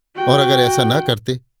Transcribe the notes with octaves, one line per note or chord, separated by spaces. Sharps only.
F#4 G5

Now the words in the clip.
और अगर ऐसा ना करते